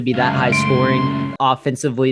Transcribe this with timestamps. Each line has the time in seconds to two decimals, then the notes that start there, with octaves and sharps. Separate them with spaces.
0.14 C#2 F#2 F5
0.52 A3 C6 D7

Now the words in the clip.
be that high scoring offensively.